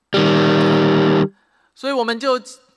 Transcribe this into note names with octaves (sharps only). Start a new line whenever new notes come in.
D#3 G3